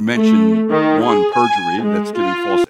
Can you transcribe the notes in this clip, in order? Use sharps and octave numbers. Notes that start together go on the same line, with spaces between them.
A3
D#3
G#4
G#5
G#3
F4